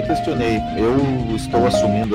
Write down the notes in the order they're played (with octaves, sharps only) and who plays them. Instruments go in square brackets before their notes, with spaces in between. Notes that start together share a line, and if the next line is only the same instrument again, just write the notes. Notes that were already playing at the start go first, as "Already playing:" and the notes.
Already playing: [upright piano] A#2 G#3 D#5
F5
F2 D#3 A#3 D#4
F2 C3 D#3
G#2 G3 C4 F5
D#5